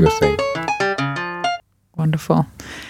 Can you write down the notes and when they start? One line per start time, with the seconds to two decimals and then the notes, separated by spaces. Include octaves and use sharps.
0.06 A4
0.22 G#4
0.39 C#5
0.55 E3
0.68 G#5
0.80 G3
0.98 C#3
1.16 F3
1.44 F5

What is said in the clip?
do a thing. Wonderful.